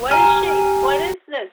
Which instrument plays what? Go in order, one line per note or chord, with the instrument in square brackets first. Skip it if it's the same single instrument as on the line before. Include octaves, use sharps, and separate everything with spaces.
[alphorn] G4 [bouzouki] G#5 [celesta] A#5 F6